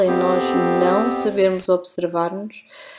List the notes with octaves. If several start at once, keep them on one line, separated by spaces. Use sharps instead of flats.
F2 B3 C4 G4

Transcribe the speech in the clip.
é nós não sabermos observar-nos